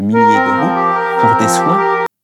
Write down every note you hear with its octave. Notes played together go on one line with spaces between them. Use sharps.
A#4
C4
F3
G4
A#4
C4
F3
G4
A#4